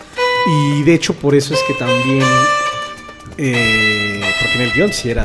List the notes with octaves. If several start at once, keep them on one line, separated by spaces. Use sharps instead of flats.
B4
C5
C5
D5
E5
E5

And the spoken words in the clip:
Y de hecho por eso es que también eh, porque en el guion sí era